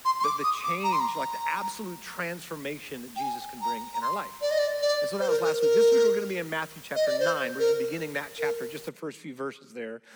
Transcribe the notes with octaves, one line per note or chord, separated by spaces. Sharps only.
C6
C6
D6
D#6
D6
A#5
C6
A#5
G5
G#5
A#5
A#5
C6
D5
D#5
D5
D5
C5
A#4
A#4
A#4
D#5
D5
C5
A#4
A#4